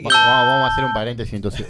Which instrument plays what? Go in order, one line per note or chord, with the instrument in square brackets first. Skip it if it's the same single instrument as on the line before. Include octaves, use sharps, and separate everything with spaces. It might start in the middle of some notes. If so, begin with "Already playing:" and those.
[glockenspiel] A5 E6 G6 G7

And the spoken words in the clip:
va- que... vamos, vamos a hacer un paréntesis entonces.